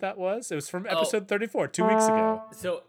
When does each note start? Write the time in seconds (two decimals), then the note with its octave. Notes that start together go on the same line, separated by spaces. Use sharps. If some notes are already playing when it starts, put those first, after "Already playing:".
1.80 A3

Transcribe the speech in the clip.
that was? It was from episode 34, two weeks ago. So